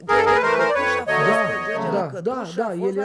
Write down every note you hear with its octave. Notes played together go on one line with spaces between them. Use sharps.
G2 G#4 A#4
A4
G#4 A#4
B4
E3 A3 A#4 C5
B4
A#4 C5
D5
F2 B4 C#5
D3 F#3 A3 C#5 D#5
E2
C#3 F#3 A3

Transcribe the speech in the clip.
George Lăcătuș a fost, Da, uh, George da, Lăcătuș da, a da, fost el la